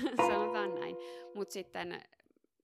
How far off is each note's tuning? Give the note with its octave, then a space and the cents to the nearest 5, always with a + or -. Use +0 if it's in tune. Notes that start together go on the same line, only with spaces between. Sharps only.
F4 +10 B4 +0 A#5 +0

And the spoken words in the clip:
sanotaan näin. Mutta sitten